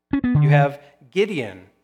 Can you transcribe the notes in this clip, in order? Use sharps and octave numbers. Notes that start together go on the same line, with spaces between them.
C#4
B3
D3